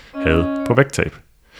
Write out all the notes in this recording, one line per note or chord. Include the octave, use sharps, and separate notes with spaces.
C#4 D#5
C#5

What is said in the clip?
havde på vægttab.